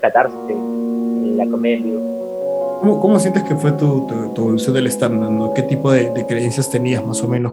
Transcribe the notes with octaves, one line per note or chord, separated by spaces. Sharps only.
A#2 F#4
A#3
A#2 F#4
A#3
A#2
A#2
A#2
A#2
F#3
B3
F#3
C#3
B3 F4
C#3
C#3
C#3
G#2 F#4
G#2 G4
F#4
G#3
B4
B3
B3 B4
B3
B3 C5
E3
C#3 C5
C#3
G3
G3
C#3 C5
C#3
B4
C#3
A4
C#3
C5
A2 B4
A2
A2